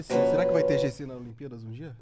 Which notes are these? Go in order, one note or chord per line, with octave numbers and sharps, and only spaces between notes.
B2 F3 A#3 C#4 B4 C#5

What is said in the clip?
GC. Será que vai ter GC na Olimpíadas um dia?